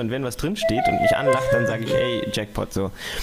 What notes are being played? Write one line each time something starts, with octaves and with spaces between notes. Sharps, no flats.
E5
F#5
F5
F5
E5
C5
C#5
C5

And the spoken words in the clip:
Und wenn was drin steht und mich anlacht, dann sage ich, ey, Jackpot so.